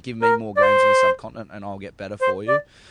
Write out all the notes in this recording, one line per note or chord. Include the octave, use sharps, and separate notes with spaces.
A#4
D5
C5
C5
D5